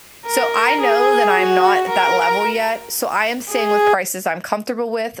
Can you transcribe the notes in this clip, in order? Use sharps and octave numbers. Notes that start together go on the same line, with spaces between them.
A#4
G#4
F#4
A#4
G#4